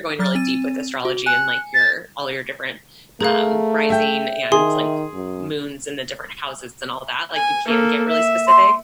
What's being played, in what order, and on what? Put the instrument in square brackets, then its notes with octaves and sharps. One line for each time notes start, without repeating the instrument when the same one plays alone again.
[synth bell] F#3 F6 A6
C4 A6 D#7
F#4
[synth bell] G#5 C#7 [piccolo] F#6
[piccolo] A6
[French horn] A3 [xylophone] G#4 F5 [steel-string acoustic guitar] A#4
[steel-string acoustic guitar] E5 G5
[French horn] D#3 [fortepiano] G#4 [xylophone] C6
[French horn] F#2
[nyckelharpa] G#5
A#3 A4
E5
[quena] C6